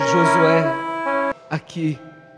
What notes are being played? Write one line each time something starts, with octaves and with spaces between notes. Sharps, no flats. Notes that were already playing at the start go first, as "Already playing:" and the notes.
Already playing: C#4 A#4
E4
E4
C#4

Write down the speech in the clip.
Josué aqui